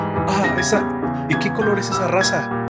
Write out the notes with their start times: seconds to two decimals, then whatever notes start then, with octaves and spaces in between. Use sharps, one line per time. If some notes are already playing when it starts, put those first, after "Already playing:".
Already playing: G#2 E3 G3
0.14 G#2 E3 G3
0.43 E2 C#3 G3 A#6
0.58 G#6
0.73 E2 C#3 G3
1.02 E2 C#3 E3
1.32 E2 C#3 E3 G#6
1.61 A#2 G3 G6
1.92 A#2 G3 E6
2.20 A#2 G3 G#6
2.51 A#2 G3